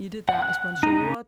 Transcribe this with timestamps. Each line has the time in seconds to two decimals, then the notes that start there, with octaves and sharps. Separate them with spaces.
0.29 F#5
0.42 F#6
0.83 D#4
1.00 C#3